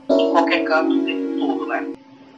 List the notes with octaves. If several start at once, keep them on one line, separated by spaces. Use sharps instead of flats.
C#4 D4 E4 F#4 A#4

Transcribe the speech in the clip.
em qualquer canto o tempo todo, né?